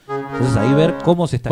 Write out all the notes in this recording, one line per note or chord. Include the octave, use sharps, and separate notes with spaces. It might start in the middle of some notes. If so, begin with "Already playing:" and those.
C#3 G#4
C#3
A#4
C#4
G#3 C#5
C#3
G#3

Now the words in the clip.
Entonces ahí ver cómo se están...